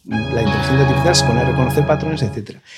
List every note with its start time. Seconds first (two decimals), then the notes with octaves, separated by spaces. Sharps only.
0.12 E2 C#3 G#5
0.47 F#3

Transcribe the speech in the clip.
mm, la inteligencia artificial se pone a reconocer patrones, etc.